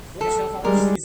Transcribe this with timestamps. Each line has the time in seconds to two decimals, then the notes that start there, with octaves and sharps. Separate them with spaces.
0.21 A4
0.64 G3 G#3 A#4